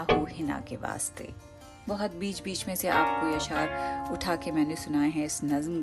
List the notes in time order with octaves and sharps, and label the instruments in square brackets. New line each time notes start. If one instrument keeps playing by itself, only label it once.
[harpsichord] A#1 D#2 B2 D4 F#4 G#4
[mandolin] C#4 D4 F#4 A#4
C#4 F4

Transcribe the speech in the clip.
हो हिना के वास्ते। बहुत बीच बीच में से आपको यशार उठा के मैंने सुनाए हैं इस नज्म